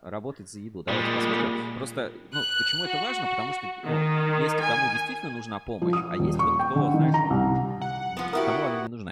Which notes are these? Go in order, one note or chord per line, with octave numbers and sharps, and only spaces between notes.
A#2 G3 G#3
F#6
F#4
D#3
G#5
F3
D#6
D#1
C#6
G5
D3
D#3
A#5
C2
F#5
F3 B3
B3 E4 F#4 G4 A#4